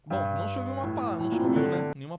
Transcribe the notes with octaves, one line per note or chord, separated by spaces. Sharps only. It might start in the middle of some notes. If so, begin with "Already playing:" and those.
G2
A2
A2
A#2
C3
D3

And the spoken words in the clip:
bom, não se ouviu uma não se ouviu, né? Nenhuma